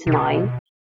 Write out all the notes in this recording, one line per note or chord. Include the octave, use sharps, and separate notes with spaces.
C3
B2